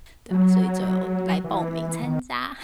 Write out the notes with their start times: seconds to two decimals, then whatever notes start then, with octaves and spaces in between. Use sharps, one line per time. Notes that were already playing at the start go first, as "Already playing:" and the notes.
0.31 F#3
1.44 E3
2.02 D#3